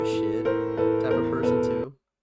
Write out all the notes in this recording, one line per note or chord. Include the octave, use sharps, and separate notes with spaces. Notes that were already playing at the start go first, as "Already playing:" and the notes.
Already playing: A2 A4 B4
A2
A2 A#4 C5
A2 A4 B4
E2 A#4 C5
B2 A4 B4